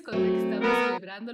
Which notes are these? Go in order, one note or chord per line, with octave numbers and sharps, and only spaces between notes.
F#3 A3 C4
B3 A#4